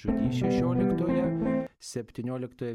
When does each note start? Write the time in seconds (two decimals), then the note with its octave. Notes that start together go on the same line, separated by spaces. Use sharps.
0.08 A3 C4
0.25 B2
0.41 G3 B3
0.58 B2
0.75 G3 B3
0.92 E3
1.09 A3 C4
1.25 E3
1.41 A3 C4